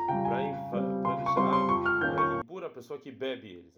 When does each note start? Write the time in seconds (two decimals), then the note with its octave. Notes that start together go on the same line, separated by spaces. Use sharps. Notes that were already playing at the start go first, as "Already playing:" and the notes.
Already playing: F2 A#5
0.08 C#3 G3 G5
0.25 G#5
0.41 C#3
0.73 G3 C4
1.05 C#3 C6
1.26 C#6
1.37 G3 C4 C6
1.53 C6
1.69 F2 C#6
1.86 F6
2.01 D#3 A#3 C#4 G6
2.18 C#6